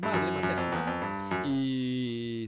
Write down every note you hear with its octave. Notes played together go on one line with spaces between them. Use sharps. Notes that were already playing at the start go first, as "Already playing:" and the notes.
G2
F#2
F#2
F2
E2
F2
G2
F#2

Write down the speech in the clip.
madre materna y